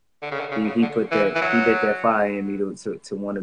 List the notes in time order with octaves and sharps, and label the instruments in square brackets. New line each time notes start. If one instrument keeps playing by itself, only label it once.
[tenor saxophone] D3
C#3
D3
C#3
D3
C#3
D3
E3
E3
F#3